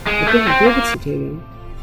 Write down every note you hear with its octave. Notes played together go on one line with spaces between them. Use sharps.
G#3
A3
C4
A#3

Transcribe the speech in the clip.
我跟你丢不起这人。